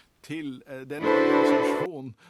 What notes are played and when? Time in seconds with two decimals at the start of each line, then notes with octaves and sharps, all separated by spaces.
1.00 D4 E4 F#4 A4 B4 C5